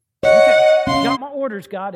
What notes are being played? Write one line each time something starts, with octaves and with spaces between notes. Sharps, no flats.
C#5 D#5 F#5
C#4 F5 C6